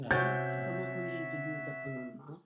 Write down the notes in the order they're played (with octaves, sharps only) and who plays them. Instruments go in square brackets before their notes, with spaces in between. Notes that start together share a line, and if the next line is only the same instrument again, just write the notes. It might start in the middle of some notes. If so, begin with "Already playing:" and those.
[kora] C3 C#4 G5 [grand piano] F#4 C#5 A6 [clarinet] E5 [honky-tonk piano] G6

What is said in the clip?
Nej, nej. För man kunde inte bjuda på någon mat.